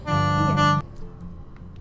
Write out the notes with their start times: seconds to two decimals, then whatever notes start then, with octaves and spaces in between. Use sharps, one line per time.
0.07 G2 D3 F3 D4
0.57 D4